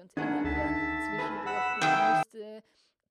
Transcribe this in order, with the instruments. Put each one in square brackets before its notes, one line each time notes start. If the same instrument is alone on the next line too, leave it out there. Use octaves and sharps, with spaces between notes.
[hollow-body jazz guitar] D#3 G#4 [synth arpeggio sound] D4 [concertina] F#5
[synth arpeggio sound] D2 [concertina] E5 A5
[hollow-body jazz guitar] G#4 B4
[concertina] F#5 B5 E6
[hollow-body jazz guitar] D#3 [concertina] G#4 [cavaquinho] E5 G5